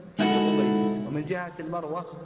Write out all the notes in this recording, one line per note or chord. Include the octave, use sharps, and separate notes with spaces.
G#3 D#4 E4 F#4 A4 F#5